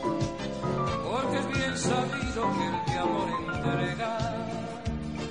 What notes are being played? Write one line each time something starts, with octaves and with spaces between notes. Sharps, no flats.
E3 A3 D4 B5
C#3 F#3 A3 D#6
D6
C#6
A#2 G3 B3 D4
F6
F#6
C#3 F#3 A3 C4
F6
D3 G3 C4 B5
A#5
A5
G#5
E3 A3 C4 A5
A#5
C6
F6
C#3 F3 A#3 C#4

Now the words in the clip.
Porque es bien sabido que el que amor entrega,